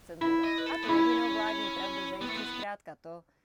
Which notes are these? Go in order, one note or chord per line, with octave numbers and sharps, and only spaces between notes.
E4 E5
D#5
B4
A4
B3
C#4 E4
B3
A3
B3